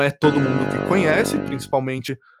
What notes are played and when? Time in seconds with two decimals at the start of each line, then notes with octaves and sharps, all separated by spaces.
0.23 G1 C#3 F#6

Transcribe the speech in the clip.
é todo mundo que conhece, principalmente